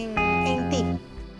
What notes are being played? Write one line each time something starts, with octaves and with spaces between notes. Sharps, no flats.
F2 G#4
F2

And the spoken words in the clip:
en ti.